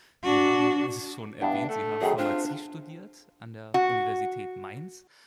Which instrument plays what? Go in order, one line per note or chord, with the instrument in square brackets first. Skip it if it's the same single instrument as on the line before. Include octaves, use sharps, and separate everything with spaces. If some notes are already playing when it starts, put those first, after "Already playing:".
[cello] D4 F#4
[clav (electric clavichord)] G2 B3 E4 [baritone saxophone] D4
[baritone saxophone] A3 [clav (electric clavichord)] F#5
[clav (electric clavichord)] F#2 D#3 [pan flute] G#4
[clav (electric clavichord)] C4 C5 [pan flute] D4 [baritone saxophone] F4
[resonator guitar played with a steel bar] F#4